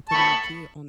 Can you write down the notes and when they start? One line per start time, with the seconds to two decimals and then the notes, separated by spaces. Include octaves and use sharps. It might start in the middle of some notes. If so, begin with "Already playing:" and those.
0.09 A5
0.12 C#6
0.14 B5